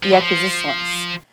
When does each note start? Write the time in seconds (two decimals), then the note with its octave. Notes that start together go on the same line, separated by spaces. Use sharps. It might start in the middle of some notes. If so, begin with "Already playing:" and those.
0.03 F3
0.13 E3
0.22 F3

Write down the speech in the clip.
e aquisições.